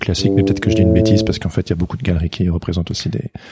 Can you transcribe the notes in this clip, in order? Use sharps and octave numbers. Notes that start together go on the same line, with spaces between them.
G2
A2